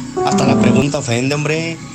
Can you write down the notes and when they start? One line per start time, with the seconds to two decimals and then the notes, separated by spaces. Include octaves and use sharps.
0.17 F#4
0.32 G3
0.46 A2
0.61 G3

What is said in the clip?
hasta la pregunta ofende, hombre.